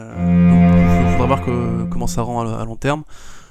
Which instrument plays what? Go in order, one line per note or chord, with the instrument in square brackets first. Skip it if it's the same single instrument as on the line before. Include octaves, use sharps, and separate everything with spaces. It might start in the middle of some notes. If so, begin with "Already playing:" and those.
[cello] F2 F3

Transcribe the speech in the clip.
donc il faudra voir que, comment ça rend à, long terme.